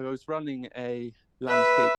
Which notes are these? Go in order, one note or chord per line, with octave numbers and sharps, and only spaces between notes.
B4 E5